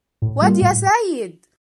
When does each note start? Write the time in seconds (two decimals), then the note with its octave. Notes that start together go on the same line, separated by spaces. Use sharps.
0.22 A2
0.42 G3 A#3 F4
0.62 A2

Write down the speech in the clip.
واد يا سيد!